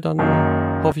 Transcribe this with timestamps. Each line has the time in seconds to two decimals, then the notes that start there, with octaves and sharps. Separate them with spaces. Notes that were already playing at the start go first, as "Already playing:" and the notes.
0.18 F#1 F#2 D#3 A#3